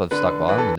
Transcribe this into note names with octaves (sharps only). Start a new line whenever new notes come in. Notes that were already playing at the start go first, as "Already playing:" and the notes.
D3 B4
E3 B4
A4